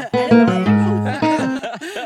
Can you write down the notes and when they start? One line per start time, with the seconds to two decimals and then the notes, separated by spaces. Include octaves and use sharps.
0.13 B3
0.31 A#3
0.47 F#3
0.66 G#2
1.22 D#4
1.39 C4